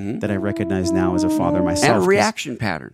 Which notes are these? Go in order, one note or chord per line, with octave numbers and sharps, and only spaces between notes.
E4
E4
D#4
D4